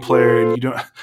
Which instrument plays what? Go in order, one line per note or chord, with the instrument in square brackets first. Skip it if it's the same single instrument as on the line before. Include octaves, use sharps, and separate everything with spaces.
[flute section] F4 A4 C5